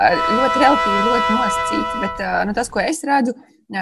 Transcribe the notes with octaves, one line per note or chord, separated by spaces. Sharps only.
B4 E5